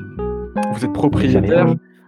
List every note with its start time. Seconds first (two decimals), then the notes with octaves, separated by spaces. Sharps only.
0.17 B1 G#4
0.56 G#3 C5 G#5
0.83 D4
1.11 C#2 G#2 F#3
1.56 C3 E3 A#3